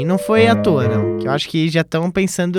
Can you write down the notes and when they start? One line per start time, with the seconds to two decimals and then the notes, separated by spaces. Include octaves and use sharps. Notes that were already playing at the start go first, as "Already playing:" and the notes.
Already playing: B4
0.13 D5
0.37 G#2 C5
0.58 D#5
0.81 G#2 A4
1.03 F4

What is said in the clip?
E não foi à toa, não. Que eu acho que já estão pensando.